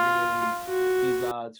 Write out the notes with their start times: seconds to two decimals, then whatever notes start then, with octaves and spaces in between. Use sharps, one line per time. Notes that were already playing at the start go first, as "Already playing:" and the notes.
Already playing: F4
0.68 F#4